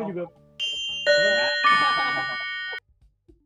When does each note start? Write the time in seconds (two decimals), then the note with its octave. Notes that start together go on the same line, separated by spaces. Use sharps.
0.60 F7 G7
1.07 D5 F#6 A#6
1.64 D6 A6 C#7 D#7 G7